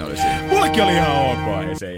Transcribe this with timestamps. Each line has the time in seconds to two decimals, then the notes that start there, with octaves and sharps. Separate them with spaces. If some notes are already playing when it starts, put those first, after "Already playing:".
Already playing: F2 D#3
0.19 G5
0.48 G5
0.76 G5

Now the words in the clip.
ne oli siinä. Mullekin oli ihan ok hei sen